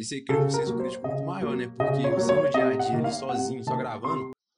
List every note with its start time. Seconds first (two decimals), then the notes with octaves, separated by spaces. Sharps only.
0.29 C#3 A4
0.54 A#4
0.67 F#3 A#3
0.80 C5
1.04 C#3 D#5
1.41 F#3 A#3
1.80 C#3 D#5
2.04 C#5
2.17 F#3 A#3
2.29 C#5
2.54 C3 D#5
2.79 F#5
2.92 D#3 A#3
3.04 F5
3.29 C3 F#5
3.67 D#3 A#3 A5
4.05 C3 C6